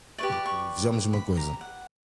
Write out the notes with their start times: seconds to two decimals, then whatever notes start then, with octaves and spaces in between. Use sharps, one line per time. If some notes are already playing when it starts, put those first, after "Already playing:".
0.18 G4 B4 D5 C#6
0.32 D6
0.46 C#6
1.13 B5
1.37 A#5
1.61 F#5